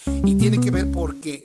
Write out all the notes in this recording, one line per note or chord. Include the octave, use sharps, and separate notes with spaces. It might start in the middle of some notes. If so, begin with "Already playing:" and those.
C#2 C#4
G3
B2 A3
B3
C#2 C#4